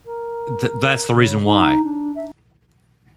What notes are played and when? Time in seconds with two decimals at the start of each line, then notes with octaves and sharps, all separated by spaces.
0.05 A#4
1.13 C#3
1.44 D#4
1.84 D4
2.15 E5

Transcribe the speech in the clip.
Th- that's the reason why